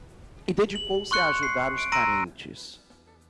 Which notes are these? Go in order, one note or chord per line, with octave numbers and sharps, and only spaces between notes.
F#7
C6 C#6 F#6 C#7
C7
D7
A#5 C6 E6 A#6 D7 D#7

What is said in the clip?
e dedicou-se a ajudar os carentes.